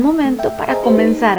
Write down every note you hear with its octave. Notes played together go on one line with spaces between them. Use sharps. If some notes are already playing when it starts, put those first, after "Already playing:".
A3
E5 G5
G#4 C5 D#5 G#5 A#5
G4 B4 C5
D#4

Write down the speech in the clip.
momento para comenzar